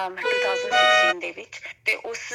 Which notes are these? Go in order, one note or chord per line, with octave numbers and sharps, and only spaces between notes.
B4
D#5 F#5